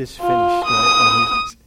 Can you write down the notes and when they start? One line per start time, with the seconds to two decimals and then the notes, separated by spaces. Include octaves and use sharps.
0.22 F4
0.65 D#6